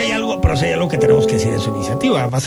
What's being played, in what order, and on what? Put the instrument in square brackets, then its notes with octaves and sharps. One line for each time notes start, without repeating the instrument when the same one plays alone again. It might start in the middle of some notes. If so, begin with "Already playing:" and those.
Already playing: [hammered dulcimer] C#4
F#3
C3
[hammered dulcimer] C3 [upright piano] A3
[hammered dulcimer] C#4
F#3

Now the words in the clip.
Si hay algo, pero si hay algo que tenemos que decir de su iniciativa, más